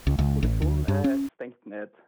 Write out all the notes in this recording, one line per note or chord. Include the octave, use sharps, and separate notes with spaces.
C#2
C#2
A1
D2
G2
C#4